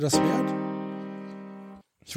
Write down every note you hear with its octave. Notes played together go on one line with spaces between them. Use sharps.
D#3 G3 C4 D#4